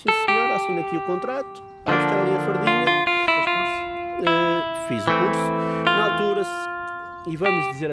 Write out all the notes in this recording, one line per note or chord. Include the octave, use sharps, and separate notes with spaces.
A4
G4
D3 F3 A#3 D4
F4
F4
F4
E4
F4
E4
E3 A3 C4
F4
G4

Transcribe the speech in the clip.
sim senhor, assina aqui o contrato, vai buscar ali a fardinha. Fez curso? Uh, fiz o curso. Na altura, e vamos dizer